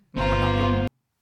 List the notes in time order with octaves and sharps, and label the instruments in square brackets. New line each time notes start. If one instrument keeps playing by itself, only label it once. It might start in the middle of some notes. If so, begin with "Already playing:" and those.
[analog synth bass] G1 [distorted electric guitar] B3 A#5 [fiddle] F4 [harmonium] C5